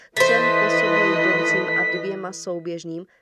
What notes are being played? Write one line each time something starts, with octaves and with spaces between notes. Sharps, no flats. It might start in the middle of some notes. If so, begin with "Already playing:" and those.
E3 A3 B4 C5 D#5 B6